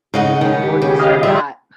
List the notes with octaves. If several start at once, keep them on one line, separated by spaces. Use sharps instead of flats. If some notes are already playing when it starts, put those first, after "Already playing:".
G#2 C#3 D#4 F#5
D#3 G#3 B3 C#4
G4
C#3
G4 D#5 F5
G3 F4 G#4 E5